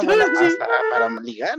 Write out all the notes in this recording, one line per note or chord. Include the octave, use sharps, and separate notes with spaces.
B4
A#4
A4
A#4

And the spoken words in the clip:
buena pasta para ligar,